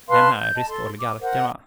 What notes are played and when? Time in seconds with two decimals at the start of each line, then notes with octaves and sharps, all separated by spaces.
0.08 B4 F5 A5 C6
0.39 G6
0.55 D#5 A5
0.69 A4 C6
0.97 D6
1.21 A#4 C5 F#5